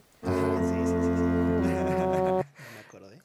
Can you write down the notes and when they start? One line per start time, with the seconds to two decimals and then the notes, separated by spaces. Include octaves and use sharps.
0.24 F#2 A3
0.57 F2
1.60 F#3